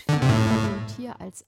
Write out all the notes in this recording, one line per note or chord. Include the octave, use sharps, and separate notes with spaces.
D3
C3
A2